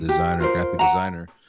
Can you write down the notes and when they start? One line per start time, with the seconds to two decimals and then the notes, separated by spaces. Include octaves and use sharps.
0.09 G4
0.40 F4 A#4 C5
0.79 F#5 A#5